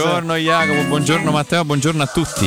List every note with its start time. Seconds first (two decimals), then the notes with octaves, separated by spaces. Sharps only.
0.47 C#6
0.60 G2 A6 C#7
0.73 F2 C#5 F7
1.09 G3 C#4 G#4
1.23 C2 F2